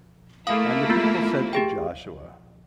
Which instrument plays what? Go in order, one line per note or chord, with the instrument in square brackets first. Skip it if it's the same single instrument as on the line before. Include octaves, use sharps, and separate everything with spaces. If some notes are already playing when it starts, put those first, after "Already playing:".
[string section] A3 A#3 E4 [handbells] F5 D#6
[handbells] B3 F4
G4 G#4 G5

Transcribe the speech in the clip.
And the people said to Joshua,